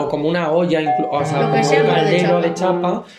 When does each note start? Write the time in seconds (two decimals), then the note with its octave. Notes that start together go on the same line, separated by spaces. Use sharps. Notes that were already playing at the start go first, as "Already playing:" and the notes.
0.86 D#5 F#5
1.20 D#3 G#4 G5
1.68 A4 D5 C#6
2.56 F3